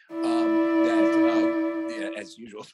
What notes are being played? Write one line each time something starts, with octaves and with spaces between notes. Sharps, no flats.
E4 D5